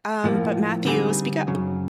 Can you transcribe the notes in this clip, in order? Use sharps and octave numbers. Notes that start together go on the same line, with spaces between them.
A2 F3 A#3
D3 G3 C4 D#4 G#4
F#2 C#3 F#3